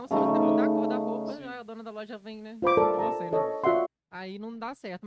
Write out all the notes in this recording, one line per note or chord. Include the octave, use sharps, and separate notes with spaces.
C#3 A3 D#4
F4 C5 B5 D6
A4 A#4 D5 A5
A4 A5 A#5
A4 C#5 D#5
F4 F#4 D5 E5 F#5 C6